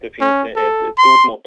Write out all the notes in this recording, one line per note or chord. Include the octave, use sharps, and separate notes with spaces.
C#4
A4
C6